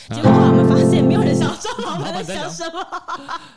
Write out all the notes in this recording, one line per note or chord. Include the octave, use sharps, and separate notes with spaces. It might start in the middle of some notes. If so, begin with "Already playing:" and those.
G#2 C3 F3 G#3 A3